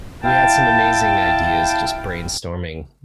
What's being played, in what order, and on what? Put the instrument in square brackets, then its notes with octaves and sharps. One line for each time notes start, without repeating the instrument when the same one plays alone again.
[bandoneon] E4 F5 [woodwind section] G5 [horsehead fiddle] A5